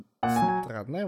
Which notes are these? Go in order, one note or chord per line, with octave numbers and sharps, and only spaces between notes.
A#2 F#5
G#5
F#3
G#5